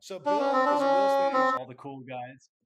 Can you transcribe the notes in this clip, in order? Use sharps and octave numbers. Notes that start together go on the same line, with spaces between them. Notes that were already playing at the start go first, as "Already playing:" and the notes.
D4
C#4
C4
D4
C#4
C4